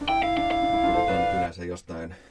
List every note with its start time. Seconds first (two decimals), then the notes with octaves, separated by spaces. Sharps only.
0.01 D4
0.09 E4 G5
0.23 E4 F5
0.37 D4 F5
0.51 E4 F5
0.63 D4
0.73 E4
0.83 D4 F4
0.94 A4 C5
1.08 B4 D5